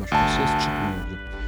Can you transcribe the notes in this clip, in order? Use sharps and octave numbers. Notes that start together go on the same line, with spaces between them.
D2 A5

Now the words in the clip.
başka ses çıkmıyordu.